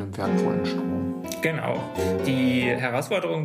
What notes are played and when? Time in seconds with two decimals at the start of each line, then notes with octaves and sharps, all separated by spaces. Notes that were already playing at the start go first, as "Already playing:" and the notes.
0.24 F3 F#3 G#3 A#3 C4
1.24 E4
1.75 D4 C5
1.95 F#2 G4 A#4 E5 A5
2.19 C4 B4 C#5
2.61 G#3 A4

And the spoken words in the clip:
dem wertvollen Strom. Genau. Die Herausforderung